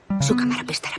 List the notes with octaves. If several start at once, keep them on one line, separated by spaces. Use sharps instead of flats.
G3
C#3
B3